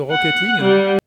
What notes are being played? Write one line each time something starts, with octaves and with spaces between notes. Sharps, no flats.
F#5
G3